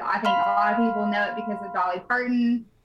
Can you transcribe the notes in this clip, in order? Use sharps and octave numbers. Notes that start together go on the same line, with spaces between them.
F5 B5 C6 F6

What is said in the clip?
I think a lot of people know it because of Dolly Parton.